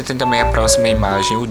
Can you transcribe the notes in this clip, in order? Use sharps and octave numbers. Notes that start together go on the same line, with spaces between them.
A5
A#1 G4 D5
C#5
A#1 G#2
F#4 B5